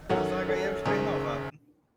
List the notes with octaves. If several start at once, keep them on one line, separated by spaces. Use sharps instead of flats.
F#2 D#3 F#3 C#4 F#4 A4 C#5
A4 C#5
F#1 F#2 D#3 G#4 C5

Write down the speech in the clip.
a zaga aí é os três novatos.